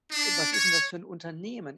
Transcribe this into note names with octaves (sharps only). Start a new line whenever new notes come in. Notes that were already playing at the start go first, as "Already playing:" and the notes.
D4
C#5